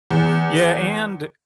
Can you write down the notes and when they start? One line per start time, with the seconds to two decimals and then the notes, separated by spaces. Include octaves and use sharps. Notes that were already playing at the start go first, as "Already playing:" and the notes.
0.11 E2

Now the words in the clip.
Yeah, and